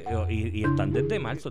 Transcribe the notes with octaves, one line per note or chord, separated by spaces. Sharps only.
F2 F#5
C#3 D4 E4 C6 G6
E4 G4 G#4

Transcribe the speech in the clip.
Eh, Y, y están desde marzo.